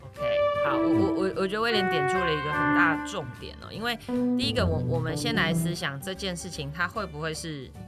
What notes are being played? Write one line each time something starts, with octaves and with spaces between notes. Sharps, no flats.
D5
E4
F#4
C5
D4
B3
A2
F2
B2
D3
F#3
E3